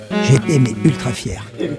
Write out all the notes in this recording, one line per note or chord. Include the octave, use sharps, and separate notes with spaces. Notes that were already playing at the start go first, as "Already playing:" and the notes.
F#3 G#3
A2
F#3
A2
G#2 F#3